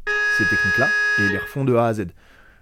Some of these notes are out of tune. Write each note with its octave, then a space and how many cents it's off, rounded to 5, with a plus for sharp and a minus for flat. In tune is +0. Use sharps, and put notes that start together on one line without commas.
G#4 +10 A#5 +0